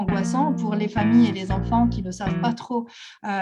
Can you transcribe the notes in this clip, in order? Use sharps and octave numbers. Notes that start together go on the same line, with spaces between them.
F3 A#3
A2 E3
A#1
E3 F#3